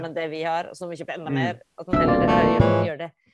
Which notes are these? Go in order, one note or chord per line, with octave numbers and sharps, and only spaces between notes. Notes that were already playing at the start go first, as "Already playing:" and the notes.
D#1 C2 F2 B2 D4 E5 E6
A#3 F4 D5
A3
G#2 E3 F3 G#3 C#5